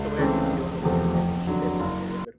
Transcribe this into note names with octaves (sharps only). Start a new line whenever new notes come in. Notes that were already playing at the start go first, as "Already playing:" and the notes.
Already playing: C#2
C#3 E3 A3 C4
F1
E2 C3 F3 A3
F2
D3 F#3
F#1